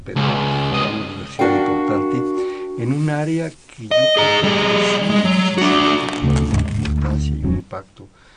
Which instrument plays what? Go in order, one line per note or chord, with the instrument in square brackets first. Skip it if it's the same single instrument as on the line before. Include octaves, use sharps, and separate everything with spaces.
[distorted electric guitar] C#2
C2 D#5
[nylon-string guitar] D4 F#4 A#4 F5 G5
[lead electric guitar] D#5
G#4 A#5
G3 G#4
G#3
F#3
D4 F#4
[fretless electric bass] D2 C#3 A3
D#2 G#2
D2
D#1 F2 F#3 C#4